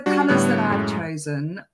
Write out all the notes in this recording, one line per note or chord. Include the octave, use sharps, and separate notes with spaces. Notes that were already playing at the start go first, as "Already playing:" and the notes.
G3 D4 F#4
A2 D3 G3 B3 C#5 F#6
F#2 A2 G#3